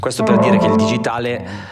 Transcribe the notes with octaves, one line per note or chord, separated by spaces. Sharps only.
A3
G3
F3
G3
A3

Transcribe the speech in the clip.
questo per dire che il digitale